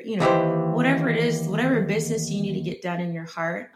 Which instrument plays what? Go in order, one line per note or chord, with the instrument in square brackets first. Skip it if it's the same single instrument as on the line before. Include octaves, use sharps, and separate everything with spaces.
[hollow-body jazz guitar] D#2 E3 G4 C5